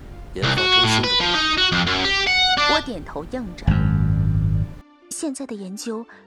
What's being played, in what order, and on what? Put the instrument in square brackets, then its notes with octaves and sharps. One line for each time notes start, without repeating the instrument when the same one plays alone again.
[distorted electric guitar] C2
F#4
A2
B4
F3
D#4
F#4
F2
F#2
G4
F#5
D4
[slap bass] G#1 F#2